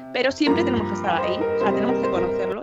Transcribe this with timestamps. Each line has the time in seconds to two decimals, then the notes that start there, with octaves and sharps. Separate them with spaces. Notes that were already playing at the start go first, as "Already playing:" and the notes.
Already playing: C3
0.46 G2 F3 A#3 A#5
1.04 G5
1.18 C5
1.23 D#5
1.41 A#4
1.61 C3 G3 A#3 C5
1.74 D#5
1.89 A#4
2.03 C5
2.18 A#4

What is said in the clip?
Pero siempre tenemos que estar ahí, o sea, tenemos que conocerlo.